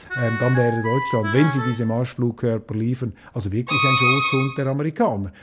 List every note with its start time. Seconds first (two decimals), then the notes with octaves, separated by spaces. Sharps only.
0.10 F#4
0.54 G#5
0.85 B5
1.23 E4
1.35 C#4
1.58 A4
3.68 C#6 D#6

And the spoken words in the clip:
ähm, dann wäre Deutschland, wenn sie diese Marschflugkörper liefern, also wirklich ein Schoßhund der Amerikaner.